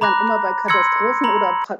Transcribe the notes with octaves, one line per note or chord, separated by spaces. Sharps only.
A#5 B5 D6 F#6 A#6
C6 E6 G#6 A#6 C#7
A#5 B5 F#7